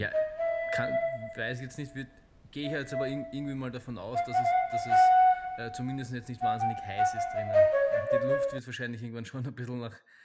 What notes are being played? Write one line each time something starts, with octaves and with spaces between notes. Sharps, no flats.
D#5
E5
E5
F5
F#5
F5
F#5
F5
F#5
F#5
G5
F#5
F5
E5
D#5
C#5
D5
C#5
C#5